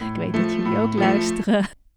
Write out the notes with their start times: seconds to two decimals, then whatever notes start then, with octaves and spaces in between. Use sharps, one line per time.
0.01 A2
0.34 F3 A3
0.65 A2
0.97 F3 A3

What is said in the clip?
Ik weet dat jullie ook luisteren.